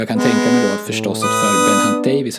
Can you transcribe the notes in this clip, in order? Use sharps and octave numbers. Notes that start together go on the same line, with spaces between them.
G#3 B3
A2
B4 D#6
B3 D4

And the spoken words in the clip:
jag kan tänka mig då förstås att för Ben Hunt Davis